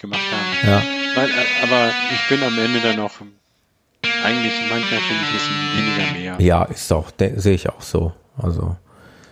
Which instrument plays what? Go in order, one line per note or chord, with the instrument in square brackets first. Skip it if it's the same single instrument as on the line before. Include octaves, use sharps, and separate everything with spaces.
[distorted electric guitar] G3
F#3
C#4
B3
A#3
A#3
G3
F#3
E3
D3
D3